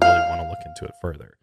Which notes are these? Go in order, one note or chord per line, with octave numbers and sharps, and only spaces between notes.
F5